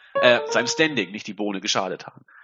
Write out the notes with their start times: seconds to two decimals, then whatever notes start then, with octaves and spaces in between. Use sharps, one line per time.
0.15 C#5
0.26 D5
0.38 A4
0.49 A#4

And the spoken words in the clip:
Äh, seinem Standing nicht die Bohne geschadet haben.